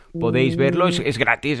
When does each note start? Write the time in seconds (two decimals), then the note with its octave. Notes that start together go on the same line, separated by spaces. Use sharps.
0.15 E3
0.57 F3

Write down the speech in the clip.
podéis verlo. Es, es gratis.